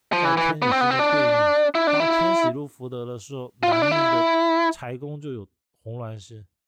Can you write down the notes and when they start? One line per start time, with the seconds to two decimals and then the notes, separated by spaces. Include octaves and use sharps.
0.13 F3
0.25 E3
0.37 E3
0.62 B3
0.71 C4
0.81 B3
0.90 C4
0.99 D4
1.75 E4
1.87 D4
2.00 E4
3.63 F4
3.72 E4
3.82 D4
3.91 E4